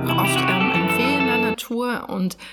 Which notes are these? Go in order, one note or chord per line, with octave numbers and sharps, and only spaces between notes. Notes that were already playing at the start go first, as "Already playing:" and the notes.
Already playing: E2 C3 D#3
E4
G4
F#4
G4
A4
F#2 E3 A4
A4
A4
A4